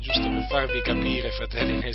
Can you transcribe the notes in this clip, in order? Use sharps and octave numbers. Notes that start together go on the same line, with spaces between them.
E5
A#2 F#3 A3 C4 E4 F5
G5
F#5
C5
B4
A#2 F#3 A3 C4 E4 C5
B4
C5
A#2 F#3 A3 C4 E4 C#5